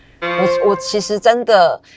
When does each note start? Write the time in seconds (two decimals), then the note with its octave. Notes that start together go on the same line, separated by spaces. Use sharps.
0.22 F3 C#6
0.39 C5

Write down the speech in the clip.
我我其实真的